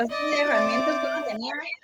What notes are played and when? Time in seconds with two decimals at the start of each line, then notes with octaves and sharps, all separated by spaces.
0.10 D5 D#5
0.50 C4 E5 D6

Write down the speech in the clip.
de herramientas que uno tenía.